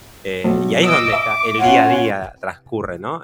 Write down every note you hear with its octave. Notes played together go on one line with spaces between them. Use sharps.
B1
D#5 D6 E6
E5 D6
C#4 F4 C#5 F#5